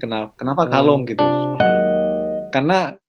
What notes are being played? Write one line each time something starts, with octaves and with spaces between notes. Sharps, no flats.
B2
C3 D4 F4 D5
D#2 F#3 G#3 D#5 F#5